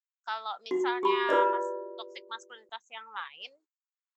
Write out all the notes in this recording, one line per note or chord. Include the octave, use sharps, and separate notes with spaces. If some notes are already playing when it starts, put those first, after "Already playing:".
F#4
G4 B5
F4 B4 D5 D#5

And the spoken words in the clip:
Kalau misalnya mas toxic maskulinitas yang lain